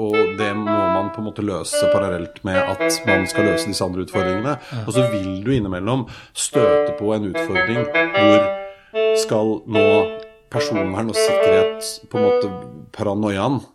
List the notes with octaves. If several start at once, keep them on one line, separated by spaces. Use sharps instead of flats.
A4
F#4
E4
D4
C#4
E3
E3
E3
F#3
G3
D3
E3
F#3
D3
E3
G3
A3
A3
D3
E3
A3
G3
A3
B3